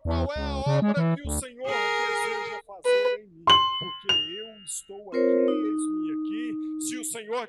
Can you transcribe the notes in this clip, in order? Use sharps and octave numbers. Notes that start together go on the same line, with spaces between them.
E2
C#2
C#3
G#3
E3
D2
G#4 A#4
B4
C6 F#7
F7
C4 F4 A#4 C5 C#5
D#4